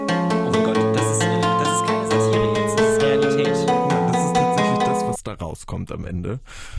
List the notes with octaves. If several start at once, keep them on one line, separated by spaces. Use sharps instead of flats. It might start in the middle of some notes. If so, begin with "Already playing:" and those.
Already playing: G#3 C#4
F3
A3
A3
A2
A2
F3
F4
F4
A3
A2
G#3
G#3
A3
C#3
C#3
F3
B3
F2
B3
B3
G#3
B3